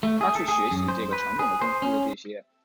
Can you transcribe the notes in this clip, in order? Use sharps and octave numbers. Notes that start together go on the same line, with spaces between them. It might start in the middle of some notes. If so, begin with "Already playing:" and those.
A3
G#4
A4
G#4
F#2
C5
B4
G#4
C5
C#4